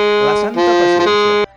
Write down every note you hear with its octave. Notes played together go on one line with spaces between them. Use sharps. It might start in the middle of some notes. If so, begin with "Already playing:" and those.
Already playing: G#3
F3
F3
G#3